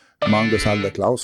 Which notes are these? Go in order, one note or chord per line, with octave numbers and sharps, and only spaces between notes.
D3 D4 D5